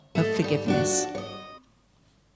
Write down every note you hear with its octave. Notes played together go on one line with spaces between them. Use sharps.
A3 A4 D#5
G#2 G3
F3 D4 F#4
C#5 D#5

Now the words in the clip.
of forgiveness.